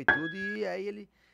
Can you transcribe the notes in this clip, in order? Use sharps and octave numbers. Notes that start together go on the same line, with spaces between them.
G#6